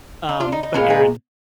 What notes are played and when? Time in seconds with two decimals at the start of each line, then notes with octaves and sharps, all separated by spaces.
0.29 D#4
0.40 D4 F4
0.52 D#4
0.63 D#4
0.74 A#2 G#3 B3 D4 F4
0.90 G#4 B4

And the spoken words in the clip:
Um, but Aaron,